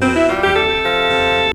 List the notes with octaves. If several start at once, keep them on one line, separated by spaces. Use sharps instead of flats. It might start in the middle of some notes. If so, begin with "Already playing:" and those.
B2 C4
E4
G3 F4
G4
C3 A4
F3
C3